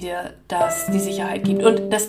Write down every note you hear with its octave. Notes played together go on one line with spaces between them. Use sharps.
E5
G3
G3